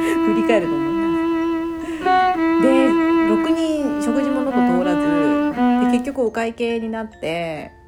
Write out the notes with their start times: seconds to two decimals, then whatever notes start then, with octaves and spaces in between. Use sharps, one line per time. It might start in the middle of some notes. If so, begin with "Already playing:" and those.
Already playing: E4
0.63 E4
2.03 F#4
2.38 E4
3.79 D4
4.49 B3
4.84 D4
5.54 B3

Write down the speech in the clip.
振り返ると思います。でろくに食事も喉通らずで結局お会計になって